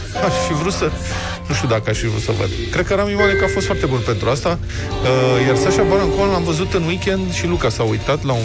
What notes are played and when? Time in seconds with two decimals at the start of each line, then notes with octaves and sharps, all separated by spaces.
0.15 C3 F3 D5 F#5
3.18 G4 A4 G6 B6 C7
4.77 D3 C#4 G4 A4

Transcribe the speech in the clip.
Aș fi vrut să... Nu știu dacă aș fi vrut să văd. Cred că Rami Malek a fost foarte bun pentru asta. Uh, iar Sasha Baron Cohen l-am văzut în weekend și Luca s-a uitat la un